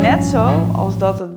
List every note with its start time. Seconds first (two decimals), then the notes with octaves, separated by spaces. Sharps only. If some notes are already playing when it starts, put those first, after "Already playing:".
Already playing: A1 G2 F3 C#4 C#5
0.35 A1 A2 F3